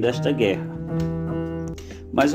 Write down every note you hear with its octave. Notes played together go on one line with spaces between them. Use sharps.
D#3
E3
E3
E3